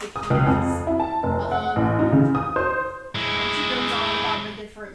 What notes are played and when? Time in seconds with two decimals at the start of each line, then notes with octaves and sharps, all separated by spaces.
0.16 D#6
0.30 C#2
0.47 F2
0.87 E4
1.00 A5
1.23 F1
1.51 F#5
1.76 A1
1.99 D#4
2.12 C#3
2.35 D#6
2.56 C5
3.15 G#3 E4